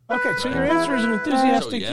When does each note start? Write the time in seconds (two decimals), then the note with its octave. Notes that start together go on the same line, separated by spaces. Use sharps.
0.10 B4
0.51 E2
0.68 E4
0.92 B4
1.30 C4